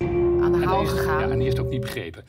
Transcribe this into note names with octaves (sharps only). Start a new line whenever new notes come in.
E1 C#2 F4
G4 C#5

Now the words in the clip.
aan de haal gegaan. Ja, en die heeft het ook niet begrepen.